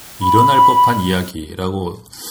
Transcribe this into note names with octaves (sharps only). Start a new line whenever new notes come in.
B5